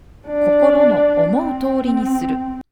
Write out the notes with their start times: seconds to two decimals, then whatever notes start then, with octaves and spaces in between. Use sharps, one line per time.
0.27 D4
1.34 C4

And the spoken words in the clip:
心の思う通りにする、